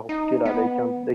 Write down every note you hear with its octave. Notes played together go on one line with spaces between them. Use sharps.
D#4
B3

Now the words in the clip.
hockey där? Det kan, det